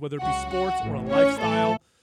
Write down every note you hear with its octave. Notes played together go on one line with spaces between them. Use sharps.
C#2 C#3 F#3 F#4 F#5
F#4 F#5
A1 A2 E3
C#4 C#5
A1 A2 F#3 A3 A4